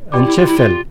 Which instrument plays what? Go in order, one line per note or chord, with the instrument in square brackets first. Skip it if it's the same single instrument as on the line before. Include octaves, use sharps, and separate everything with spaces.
[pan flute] F4 [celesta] G4 D5 G5 B5 D6
[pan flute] E4
F4
E4
F4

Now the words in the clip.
În ce fel?